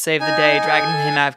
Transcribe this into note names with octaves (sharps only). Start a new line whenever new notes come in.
D#4 G#5
D#4
A4
A4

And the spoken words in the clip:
save the day, Dragon and him have